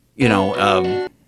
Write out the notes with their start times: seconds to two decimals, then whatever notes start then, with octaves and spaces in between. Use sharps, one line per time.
0.21 B3
0.54 F#4
0.84 D4